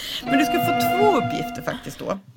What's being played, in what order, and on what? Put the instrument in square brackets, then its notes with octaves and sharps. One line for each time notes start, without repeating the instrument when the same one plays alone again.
[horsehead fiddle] B3 F5